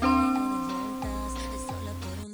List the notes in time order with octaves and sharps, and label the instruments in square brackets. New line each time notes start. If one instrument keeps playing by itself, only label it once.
[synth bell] C4 D4 C5 C6